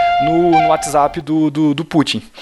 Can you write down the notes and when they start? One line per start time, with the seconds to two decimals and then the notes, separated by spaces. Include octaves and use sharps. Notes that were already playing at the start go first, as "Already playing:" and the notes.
Already playing: F5
0.53 G5
0.60 F5